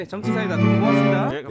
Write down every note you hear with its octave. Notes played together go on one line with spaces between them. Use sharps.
B2 F#3 A3
A2 F#3 A3 D5
C#3 G3 D5